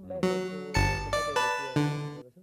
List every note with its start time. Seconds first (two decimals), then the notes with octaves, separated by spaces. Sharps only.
0.23 F#3
0.74 G1 A5 C#7
1.13 D5
1.36 B4 A5
1.76 D3